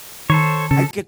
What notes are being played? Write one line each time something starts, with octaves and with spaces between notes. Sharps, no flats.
D#3 A4 C5 C#5
C#3 A4